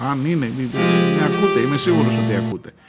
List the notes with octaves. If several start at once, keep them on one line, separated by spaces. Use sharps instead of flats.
F3 G#3 G4
G4
A#2 A3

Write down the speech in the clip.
αν είναι, με ακούτε, είμαι σίγουρος ότι ακούτε.